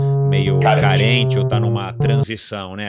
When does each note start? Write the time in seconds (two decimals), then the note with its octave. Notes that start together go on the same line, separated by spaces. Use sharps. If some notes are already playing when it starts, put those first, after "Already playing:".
Already playing: C#3
0.46 C#3
0.64 D3
0.82 C#3
1.00 C3
1.53 A#2
2.00 D3
2.06 C#3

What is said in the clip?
meio carente. carente ou está numa transição, né?